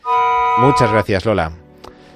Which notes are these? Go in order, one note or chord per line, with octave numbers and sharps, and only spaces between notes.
A#4 F#5 B5 D#6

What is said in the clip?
Muchas gracias, Lola.